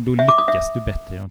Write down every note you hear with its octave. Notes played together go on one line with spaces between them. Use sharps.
E5
D6
D#6
E5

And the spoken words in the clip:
då lyckas du bättre i de